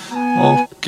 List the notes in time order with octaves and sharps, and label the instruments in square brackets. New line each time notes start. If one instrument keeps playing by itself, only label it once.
[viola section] B3 [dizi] A#5
[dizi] G#5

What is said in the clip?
Och...